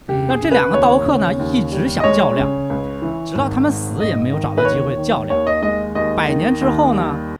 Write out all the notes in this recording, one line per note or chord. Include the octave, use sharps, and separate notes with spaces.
E1 G4
G#4
C#3
B4
D#2 C#5
C#3
D#2
G3
D#5
G#3 C#5
C#3
C#2
E3
G#1
G#2
G#1 D#5
D#3
B4
D#2 C#5
D#3
D#2 C#5
D#5
G#3 D#5
D#2 D#5
D#3
D#2
G3